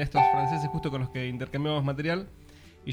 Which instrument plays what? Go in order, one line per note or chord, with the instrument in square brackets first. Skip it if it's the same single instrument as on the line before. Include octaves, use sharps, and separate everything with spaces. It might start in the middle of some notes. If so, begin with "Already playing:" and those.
[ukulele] G4 F#5 G5 A5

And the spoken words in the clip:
estos franceses justo con los que intercambiamos material, y